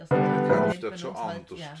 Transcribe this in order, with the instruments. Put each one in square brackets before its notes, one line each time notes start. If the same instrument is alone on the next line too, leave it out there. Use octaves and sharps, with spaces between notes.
[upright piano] D3 G3 B3 [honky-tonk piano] B4
[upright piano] A2 F3 G#3 [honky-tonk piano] B4